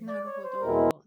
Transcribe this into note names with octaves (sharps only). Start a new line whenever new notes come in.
D5
C#5
C5
E2 B2 G#3 C4 E4 A#4